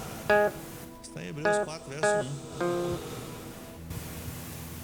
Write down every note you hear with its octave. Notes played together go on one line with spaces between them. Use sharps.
G#3
G#3
G#3
F3